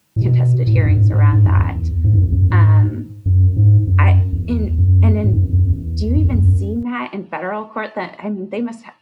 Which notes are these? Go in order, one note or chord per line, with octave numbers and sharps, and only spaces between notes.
A2
B2
A2
G#2
F#2
G#2
G#2
G#2
F#2
E2
G#2
F#2
E2
F#2
G#2
F#2
G#2
F#2
E2
F#2
G#2
F#2
E2
F#2
E2
F#2
E2
F#2